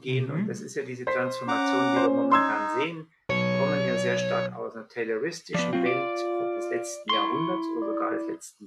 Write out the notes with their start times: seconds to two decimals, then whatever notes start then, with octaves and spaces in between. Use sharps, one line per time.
1.07 C5 B6
1.48 C#4 F#5 A#5 D6
1.96 C5
2.32 D#4 C6 E6 G#6
3.30 B1 C#5
5.54 F3 B3 D5
5.73 F#3 C4 F4
5.86 D5
7.09 E4 C6 C#6
7.82 D5